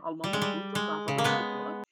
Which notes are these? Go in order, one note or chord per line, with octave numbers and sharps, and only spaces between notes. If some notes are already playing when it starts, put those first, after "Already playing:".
G3
G#3
G3
G#3
C#3
A#3
G#3 B3